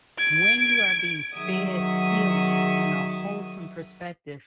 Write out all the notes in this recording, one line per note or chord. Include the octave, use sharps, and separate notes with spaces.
G#6 D7
D#3 F#3 F#4 G#4 E5 D#6